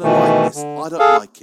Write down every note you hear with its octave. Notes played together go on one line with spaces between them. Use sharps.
B2 D#3 E3 A3
D3
G#4 A4 F5